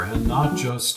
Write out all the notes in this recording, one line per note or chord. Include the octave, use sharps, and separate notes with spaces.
D4
E3 D#4
D4
F#3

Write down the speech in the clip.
and not just